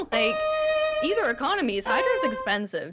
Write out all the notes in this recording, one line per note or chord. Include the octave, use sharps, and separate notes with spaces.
D#5
C5